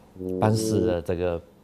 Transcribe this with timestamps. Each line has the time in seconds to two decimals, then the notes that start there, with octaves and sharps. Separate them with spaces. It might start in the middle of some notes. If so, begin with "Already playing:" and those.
0.18 F#2
0.51 A2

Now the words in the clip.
颁赐了这个